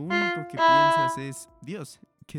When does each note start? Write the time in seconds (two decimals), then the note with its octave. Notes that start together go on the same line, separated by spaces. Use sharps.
0.11 F4
0.58 E4